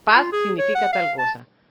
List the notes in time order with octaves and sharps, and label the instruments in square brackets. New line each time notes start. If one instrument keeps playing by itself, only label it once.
[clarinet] F4
G#4
C#5
F#5
F5
A5